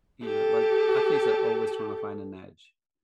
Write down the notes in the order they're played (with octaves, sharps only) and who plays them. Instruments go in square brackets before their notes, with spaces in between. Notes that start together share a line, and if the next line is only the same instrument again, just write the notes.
[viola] G4 A4